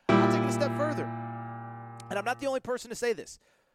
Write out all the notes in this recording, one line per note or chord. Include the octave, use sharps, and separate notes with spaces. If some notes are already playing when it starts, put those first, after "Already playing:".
A#2 G3 E4